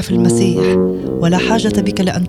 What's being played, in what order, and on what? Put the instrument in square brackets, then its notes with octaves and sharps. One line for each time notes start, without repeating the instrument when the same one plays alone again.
[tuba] A#2
F#2
C2
B1
G#2